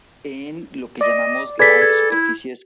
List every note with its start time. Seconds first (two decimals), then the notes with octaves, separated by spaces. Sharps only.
1.01 D5 D#5
1.59 G#4 A4 B4 D5 G#6 B6
1.82 G#6
2.11 E4